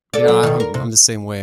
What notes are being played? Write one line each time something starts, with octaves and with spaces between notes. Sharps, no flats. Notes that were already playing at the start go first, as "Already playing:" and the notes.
A4 D5
F#3
B2 D#3
A#4
C3